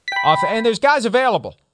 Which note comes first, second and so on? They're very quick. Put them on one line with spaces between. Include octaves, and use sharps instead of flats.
B6 G5 B5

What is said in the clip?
Off, and there's guys available.